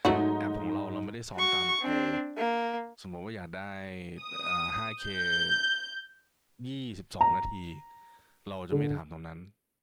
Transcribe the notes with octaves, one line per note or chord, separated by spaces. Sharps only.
G#2 F#3 A3 D#4 F#4
F#4 C#6
C4 D4
A#3
D#6
G6
A#5
D3